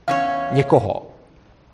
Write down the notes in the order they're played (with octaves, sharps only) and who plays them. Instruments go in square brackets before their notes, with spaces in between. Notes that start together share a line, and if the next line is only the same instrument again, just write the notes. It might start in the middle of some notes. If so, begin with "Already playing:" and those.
[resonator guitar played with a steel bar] E2 C#4 C#5 [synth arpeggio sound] F5